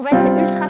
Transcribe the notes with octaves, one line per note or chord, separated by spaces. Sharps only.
C3 G3 C4 F4